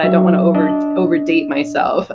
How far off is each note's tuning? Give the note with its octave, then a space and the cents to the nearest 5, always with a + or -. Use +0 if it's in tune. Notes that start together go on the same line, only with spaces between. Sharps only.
F#3 +0 E5 +30
D4 -10 D#5 +20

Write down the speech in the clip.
I don't want to over overdate myself.